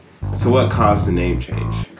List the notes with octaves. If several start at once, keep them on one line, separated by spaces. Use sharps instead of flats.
G1
G#2 D#3 F3 G3
G#1 F2
B1
A1